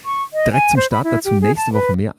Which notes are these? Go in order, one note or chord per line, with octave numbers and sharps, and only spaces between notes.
C#6
D#5
G#5
C5
B5
E4
G4
G#4
A5
B4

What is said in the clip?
Direkt zum Start dazu nächste Woche mehr.